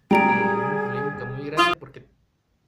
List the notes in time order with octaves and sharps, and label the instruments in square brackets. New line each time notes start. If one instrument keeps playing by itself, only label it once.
[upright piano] G3 [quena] G#4 [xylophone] G5 A#5 D7
[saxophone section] F4 [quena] D#6